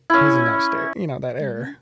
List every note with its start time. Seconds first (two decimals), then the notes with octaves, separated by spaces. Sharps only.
0.10 C#4 E4